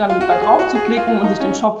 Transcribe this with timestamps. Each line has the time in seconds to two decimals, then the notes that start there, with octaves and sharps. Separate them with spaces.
0.10 F4
0.21 F#4
0.31 G#4
0.42 G#4
0.59 F#4
0.75 G#4
0.86 F#4
0.97 F4
1.07 F4
1.24 D#4
1.40 C#4